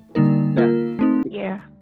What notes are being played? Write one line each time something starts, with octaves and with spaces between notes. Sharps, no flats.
D3 G3 A#3 D#4 A#4
A#3 F4 A#4
A3 C4 D#4